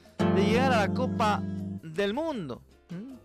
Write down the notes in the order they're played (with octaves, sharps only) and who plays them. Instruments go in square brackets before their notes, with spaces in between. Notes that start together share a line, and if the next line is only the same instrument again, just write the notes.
[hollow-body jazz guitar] G2 F3 A3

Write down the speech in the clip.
de llegar a la Copa del Mundo.